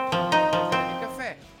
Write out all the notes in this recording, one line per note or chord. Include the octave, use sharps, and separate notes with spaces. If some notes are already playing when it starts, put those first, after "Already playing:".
Already playing: C4
F3
D#4
F3
C4